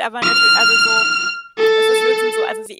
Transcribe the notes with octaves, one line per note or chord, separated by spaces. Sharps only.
F6
A4